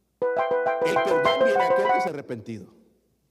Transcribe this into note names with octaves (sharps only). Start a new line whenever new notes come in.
B4
E5 G5 C6
B4
E5 G5 C6
B4
E5 G5 C6
B4
E5 G5 C6
C5
F#5 B5
C5
F#5 B5